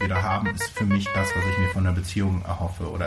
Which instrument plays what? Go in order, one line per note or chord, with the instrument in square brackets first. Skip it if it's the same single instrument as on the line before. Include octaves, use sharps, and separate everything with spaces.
[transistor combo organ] B4
B4
C#5
A#4
A#4
B4
C#5
C#5
B4
A#4
B4